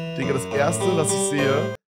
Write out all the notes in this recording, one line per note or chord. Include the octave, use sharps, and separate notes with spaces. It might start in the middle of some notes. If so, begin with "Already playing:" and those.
Already playing: E3
F#2
A2
G3
G3
A2 C5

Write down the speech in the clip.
Digga, das erste, was ich sehe,